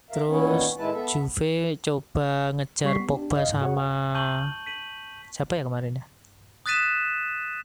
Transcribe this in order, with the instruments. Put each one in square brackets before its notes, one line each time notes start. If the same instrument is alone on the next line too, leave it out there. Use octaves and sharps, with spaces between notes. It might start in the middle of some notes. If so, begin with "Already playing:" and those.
[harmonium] A#4 E5 F5
A#2 D#3 B3 C#4
A2 D#3 G#3 E4 B4 A5
B3 A4 E5
[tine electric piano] G3 G4 C#6 B6 C7
B3
D4 G4
G1 D#5 F5
F2 G#2
F#4 G#4 C#5 F#5
[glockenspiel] A5 C#6 G6 D#7 F#7 G7
B6 D#7 F#7
D#6 F#6 A6 B6 D#7 E7